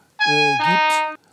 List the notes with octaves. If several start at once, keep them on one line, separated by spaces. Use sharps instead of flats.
G#5
D#4